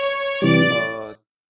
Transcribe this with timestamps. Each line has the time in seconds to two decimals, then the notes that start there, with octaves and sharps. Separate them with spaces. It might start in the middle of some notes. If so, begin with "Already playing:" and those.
Already playing: C#5
0.42 C3 E3 G3 D5